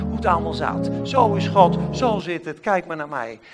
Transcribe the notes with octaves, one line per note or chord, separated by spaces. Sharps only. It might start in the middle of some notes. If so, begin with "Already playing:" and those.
Already playing: D#2 D3 G3 A#3
B2 G#3 B3
A#2 F3 G#3 C#4
G#2 E3 G#3 C#4
D2 D3 F3 G#3 B3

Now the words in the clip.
Hoe het allemaal zat. Zo is God, zo zit het, kijk maar naar mij.